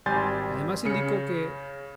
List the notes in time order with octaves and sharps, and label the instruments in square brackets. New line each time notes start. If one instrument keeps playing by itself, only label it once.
[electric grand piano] G#1 G3 G#5 C6 G6 A6
C#3 C#4 C#7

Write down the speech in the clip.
Además indicó que